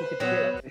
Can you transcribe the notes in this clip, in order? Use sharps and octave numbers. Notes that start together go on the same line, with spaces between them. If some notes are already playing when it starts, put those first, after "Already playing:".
Already playing: B4 C5
F#3 B3